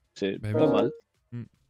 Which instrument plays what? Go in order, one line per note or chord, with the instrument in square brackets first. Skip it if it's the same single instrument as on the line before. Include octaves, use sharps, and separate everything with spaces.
[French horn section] D#2 B3 C#4 [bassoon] D#4 [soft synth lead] A#4